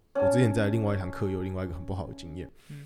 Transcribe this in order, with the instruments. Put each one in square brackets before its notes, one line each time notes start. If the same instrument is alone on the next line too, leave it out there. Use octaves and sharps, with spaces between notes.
[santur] C#4 A5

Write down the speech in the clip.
我之前在另外一堂课有另外一个很不好的经验，